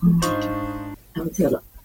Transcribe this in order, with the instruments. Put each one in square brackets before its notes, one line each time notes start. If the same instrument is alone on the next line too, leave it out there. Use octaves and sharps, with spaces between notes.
[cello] G#2 D4 [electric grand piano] D#4 F4 C5 [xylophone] C#6 D#6 G6